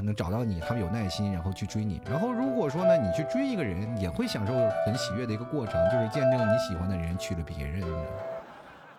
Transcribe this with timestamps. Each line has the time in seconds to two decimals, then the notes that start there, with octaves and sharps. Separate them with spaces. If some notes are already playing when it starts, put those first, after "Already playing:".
Already playing: C5
0.26 D3
0.61 D4 D5 F#5
0.98 E3
1.34 D4
1.69 B3
2.06 C3 E5 G5
2.42 C3
2.70 A5
2.77 E3 E5 G5
3.14 C3
3.50 B3
3.86 E3
4.22 B3 F#5 A5
4.46 E5 G5
4.58 E3
4.70 D5 F#5
4.87 E5
4.94 B2 D5 F#5
5.30 E4
5.66 B2 E5 G5
5.85 G5
5.90 F#5 A5
6.03 A3
6.14 E5 G5
6.32 A5
6.38 B3 E5 G5
6.75 F#3
7.10 A2
7.47 A2
7.82 G3 C5 E5
8.19 E3